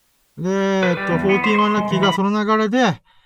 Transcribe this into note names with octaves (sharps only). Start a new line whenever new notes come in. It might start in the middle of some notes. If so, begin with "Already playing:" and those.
B4
G3
E2
B3
C5
C6
G#3
E3
B5